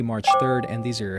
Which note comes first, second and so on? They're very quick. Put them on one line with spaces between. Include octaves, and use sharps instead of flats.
D5 G5 D6 C5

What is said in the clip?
March 3rd, and these are your